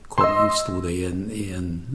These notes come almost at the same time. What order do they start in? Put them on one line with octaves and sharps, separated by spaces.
C6 E6 D#5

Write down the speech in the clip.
Kom, sto det i en, i en